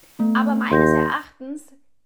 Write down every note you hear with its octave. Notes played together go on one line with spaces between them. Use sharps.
A3 B3
D#2 C6 G6 A#6